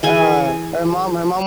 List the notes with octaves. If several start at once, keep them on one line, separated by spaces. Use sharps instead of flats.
E3 G#4 G#5